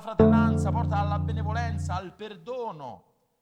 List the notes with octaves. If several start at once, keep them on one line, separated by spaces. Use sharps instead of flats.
F2 D3 A3